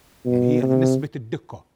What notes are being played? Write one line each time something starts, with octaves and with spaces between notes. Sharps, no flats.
B2
C3